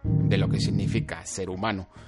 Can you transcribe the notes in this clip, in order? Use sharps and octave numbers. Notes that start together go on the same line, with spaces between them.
D1 A1 D#3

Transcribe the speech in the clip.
de lo que significa ser humano,